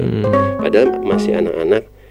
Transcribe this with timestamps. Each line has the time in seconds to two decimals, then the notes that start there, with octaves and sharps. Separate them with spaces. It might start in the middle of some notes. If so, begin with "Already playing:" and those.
0.24 C5
0.33 C4 C#5
0.59 A3
0.86 F#4
1.12 G#3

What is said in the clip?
Hmm. padahal masih anak